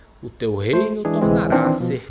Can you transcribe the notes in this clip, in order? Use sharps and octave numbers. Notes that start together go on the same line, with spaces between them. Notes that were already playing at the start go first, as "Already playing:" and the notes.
A3 C5
E3 G#3 D4 G#4
D2 C3 E3 G#3 C4
D#3 E3 C4 D4
B2 F3